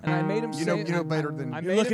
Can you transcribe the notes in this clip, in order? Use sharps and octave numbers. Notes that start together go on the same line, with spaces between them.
D#3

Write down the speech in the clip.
And I made him You say know you know better I- than I You're looking